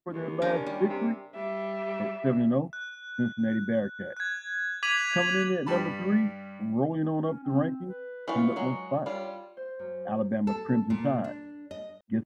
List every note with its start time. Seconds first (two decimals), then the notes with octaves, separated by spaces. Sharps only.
0.12 D#2
0.42 C#4 D4 A#4
0.66 G3
0.89 C3
1.35 G3 E5
2.73 F#6
4.17 F#6 G#6
4.83 D6 G#6 B6 D#7 F7 F#7
5.66 G2 G3 A5 B5
7.20 C#4
7.43 C4
7.86 B4
8.28 E3 C4 F4 C#6
8.56 F#3 G#3
9.06 G3 F4 C#5
9.57 C5
9.79 F#2
10.47 A4
10.90 A#2
11.24 D4
11.71 D#5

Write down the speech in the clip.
for their last victory at 7 0, Cincinnati Bearcats. Coming in at number three, rolling on up the rankings, coming up one spot, Alabama Crimson Tide. Guess